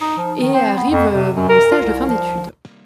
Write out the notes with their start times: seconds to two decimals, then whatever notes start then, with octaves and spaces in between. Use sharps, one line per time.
0.01 D#4
0.17 F3
0.41 D#3
0.53 C4
0.77 B3
0.90 F2
1.13 C3
1.36 F#2
1.49 A#4
1.71 F4
1.83 C2
2.08 F3